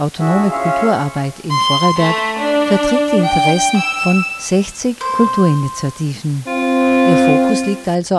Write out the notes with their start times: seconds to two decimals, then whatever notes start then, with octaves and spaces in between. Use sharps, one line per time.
0.19 D4 E4 F#4 G#4 E5
0.49 C#4 F4 G#4 E5 F5
1.50 C6
1.98 A3
2.39 D4
3.24 G5
3.77 E6
5.01 C5
6.47 C4 F4